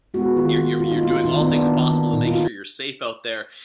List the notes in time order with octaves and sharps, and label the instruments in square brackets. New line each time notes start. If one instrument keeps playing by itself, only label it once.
[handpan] G#3 B3 F#4
D#3 F4
A#3
D#3 F4
D#4
A#3 F4
D#4
D#3 D#4
D4
B3
A#3 D4
D#3
A#3
A#2 D#4
F4